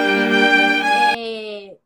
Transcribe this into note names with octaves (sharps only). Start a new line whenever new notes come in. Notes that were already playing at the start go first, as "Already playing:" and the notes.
Already playing: G3 A#3 D4 G5
G5
D4 G#5